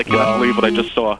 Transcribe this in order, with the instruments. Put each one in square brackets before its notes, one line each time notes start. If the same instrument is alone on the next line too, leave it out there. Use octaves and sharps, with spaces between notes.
[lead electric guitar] A3 [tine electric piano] C#6 D#6
[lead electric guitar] G#3
[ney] F4